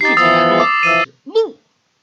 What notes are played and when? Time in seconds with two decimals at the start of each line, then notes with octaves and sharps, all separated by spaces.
0.01 D#4 G4 A6 C7
0.17 E3 F3 B3 D#6 E6 A6
0.60 D6
0.83 E3 F3 E6 D#7